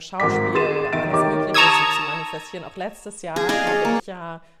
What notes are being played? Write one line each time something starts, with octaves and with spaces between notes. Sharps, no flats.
G#1 A#4 F#5 D6 B6
G#4 C6 A6 D#7 E7
D#3 E5 A6 D7
D#3 G4 A#4 C#5 D6
A5 A#5 C#6 D#6 E6 G#6
G#4
G#4 D5 D#5 F5
C#5
A#3